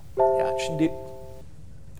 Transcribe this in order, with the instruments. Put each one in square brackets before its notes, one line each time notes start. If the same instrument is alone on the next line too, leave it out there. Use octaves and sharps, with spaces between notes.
[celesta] G4 C5 E5 A5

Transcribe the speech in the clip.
Yani şimdi